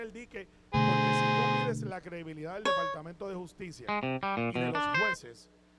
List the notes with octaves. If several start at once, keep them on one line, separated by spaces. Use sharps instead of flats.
B2 D3 A3 G#4 C5
C#5
G#3
C3
G3
A#2
B2
D4
C5